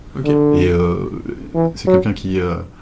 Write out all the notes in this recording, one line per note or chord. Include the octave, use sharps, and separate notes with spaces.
D3
E3
F#3